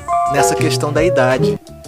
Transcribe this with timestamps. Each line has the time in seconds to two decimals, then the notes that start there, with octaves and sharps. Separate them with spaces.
0.08 F5 C6 D6
0.37 G4 B4 F5 G#5
0.60 B2
0.94 C#5
1.39 D#3 G3 G#4